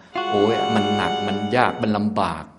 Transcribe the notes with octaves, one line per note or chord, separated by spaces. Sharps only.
G3 G#3 F4 F#4 F#5